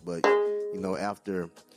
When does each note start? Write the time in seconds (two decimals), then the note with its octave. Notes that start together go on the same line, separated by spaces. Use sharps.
0.24 G#3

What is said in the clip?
But, you know, after,